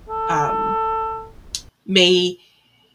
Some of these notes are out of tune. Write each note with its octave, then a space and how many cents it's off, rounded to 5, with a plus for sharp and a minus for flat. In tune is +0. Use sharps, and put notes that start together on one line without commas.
A4 +15